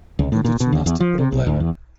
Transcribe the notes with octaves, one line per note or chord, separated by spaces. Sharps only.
C#2
A2
A#2
B2
D#2
E2
F3
C3
B1
D2
E2